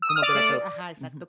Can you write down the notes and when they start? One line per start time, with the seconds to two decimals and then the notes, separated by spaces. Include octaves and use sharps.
0.02 E6
0.09 D#6
0.16 F6
0.22 D5